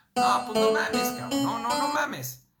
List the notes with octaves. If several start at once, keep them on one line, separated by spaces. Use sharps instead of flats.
B3
A3
B3
C#4
D4